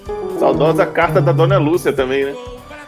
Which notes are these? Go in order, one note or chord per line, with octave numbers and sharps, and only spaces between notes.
G#3
F#3
E3
D#3
D#3
C#3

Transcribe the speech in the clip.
Saudosa carta da Dona Lúcia também, né?